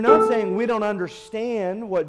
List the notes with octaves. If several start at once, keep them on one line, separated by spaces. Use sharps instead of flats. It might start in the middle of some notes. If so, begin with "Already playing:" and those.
A4 E6